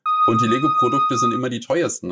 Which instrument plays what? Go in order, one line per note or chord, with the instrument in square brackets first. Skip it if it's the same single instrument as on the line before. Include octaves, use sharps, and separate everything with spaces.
[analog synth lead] D#6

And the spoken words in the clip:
Und die Lego-Produkte sind immer die teuersten.